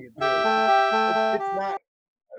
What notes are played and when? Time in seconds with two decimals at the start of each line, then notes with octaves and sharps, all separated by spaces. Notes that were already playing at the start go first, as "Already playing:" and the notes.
0.21 G4 E5 G5
0.44 A3
0.68 G4
0.92 A3
1.15 A3
1.39 G4
1.62 G4